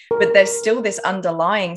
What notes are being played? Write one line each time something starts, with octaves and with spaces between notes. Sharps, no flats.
A#4